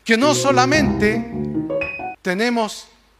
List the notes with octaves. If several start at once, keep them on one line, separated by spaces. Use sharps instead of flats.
B2
C5
B2
C#2
C2
C2
A#3
D2
D#3
C#5
D#7
F#5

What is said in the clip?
que no solamente tenemos